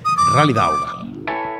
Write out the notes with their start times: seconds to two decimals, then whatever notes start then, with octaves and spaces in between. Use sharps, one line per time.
0.05 D#6
0.17 D6
0.56 D#6
0.60 D6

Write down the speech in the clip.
Rally Dauga.